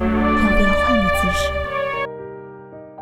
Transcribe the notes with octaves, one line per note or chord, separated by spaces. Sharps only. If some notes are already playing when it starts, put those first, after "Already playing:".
Already playing: F#3 A3 D4
D5
C#5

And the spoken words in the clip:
要不要换个姿势？”